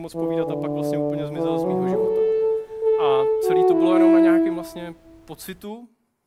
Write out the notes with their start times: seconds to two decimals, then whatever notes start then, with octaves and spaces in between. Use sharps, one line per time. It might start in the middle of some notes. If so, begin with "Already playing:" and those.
0.15 E3
0.45 D3
1.35 E3
1.64 F#3
1.94 A4
2.83 A4
3.44 F#4
3.73 E4